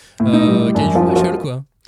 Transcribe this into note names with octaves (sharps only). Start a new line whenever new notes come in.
A2
D#4
G3
F#2 D4
F3 F4
F#3
F#4
F3 F4